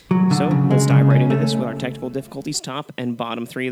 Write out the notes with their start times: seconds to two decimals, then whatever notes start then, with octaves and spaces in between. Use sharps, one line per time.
0.11 F#3
0.31 D3
0.51 C#3
0.71 G#3
0.90 C#3
1.10 C#4
1.30 A3